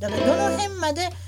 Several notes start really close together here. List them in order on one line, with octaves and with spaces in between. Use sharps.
G3 A#4 C#4 C4 E4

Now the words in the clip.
だからどの辺まで